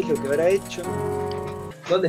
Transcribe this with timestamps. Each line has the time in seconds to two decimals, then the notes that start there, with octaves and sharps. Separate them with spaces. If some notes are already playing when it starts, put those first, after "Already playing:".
Already playing: A#2 F#3 A#3 F#4
0.84 F#2 C#3 G#3 F#4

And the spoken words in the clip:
es lo que habrá hecho. ¿Dónde